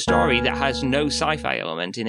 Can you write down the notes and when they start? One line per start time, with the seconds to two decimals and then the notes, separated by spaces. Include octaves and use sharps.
0.07 D2 A#3 B4 G#5 F6 G#6